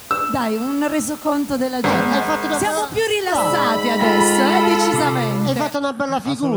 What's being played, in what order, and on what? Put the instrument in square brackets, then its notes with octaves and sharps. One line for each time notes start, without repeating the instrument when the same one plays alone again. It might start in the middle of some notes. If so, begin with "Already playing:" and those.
[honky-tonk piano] E6
G#1
[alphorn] G#2 [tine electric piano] D5 E6 [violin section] B5
[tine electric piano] G#3 G5 A#6 [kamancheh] F4 A4
[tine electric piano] C3 D6 C7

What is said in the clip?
dai, un resoconto della giornata. fatto una Siamo bella- più rilassati adesso, eh, decisamente. Hai fatto una bella figura.